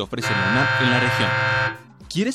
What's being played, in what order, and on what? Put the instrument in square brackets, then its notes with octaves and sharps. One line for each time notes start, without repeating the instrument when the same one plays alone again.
[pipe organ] A2 C3 C5 F6